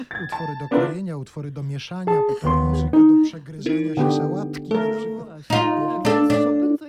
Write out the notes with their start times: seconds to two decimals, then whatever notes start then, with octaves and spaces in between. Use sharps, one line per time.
0.11 G#6 A6
0.32 A5
0.71 B3 D4 E4 F4 A#4 B4
2.07 G#4 A5
2.44 D#2 B3 C6
2.93 D#4
3.66 D#4 E4 A#4
3.97 D3 B3 G4
4.71 A3 A4 A#4
5.50 D#4 F4
6.05 D4 A4
6.30 D4